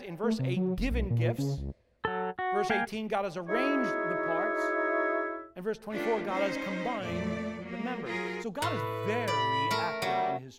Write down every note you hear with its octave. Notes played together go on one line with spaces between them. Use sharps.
A3
C3
F#3
E1
B1
A#2
C#3
C#2
F#3 A4
F#4
A#3 F5 G5 G#5
D#4 E4 F#4 G#4 C#5 E5
A3 C#4 D4 F4 G4 B4
C#4 D#4 C5
F2 A#2 A3 D5
F#3 A#3
F#3 F4 G#4 A#4
A2 B4
D5 B5
A3 A#4
F#3 G3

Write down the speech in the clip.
in verse 8, given gifts. Verse 18, God has arranged the parts. And verse 24, God has combined the members. So God is very active in his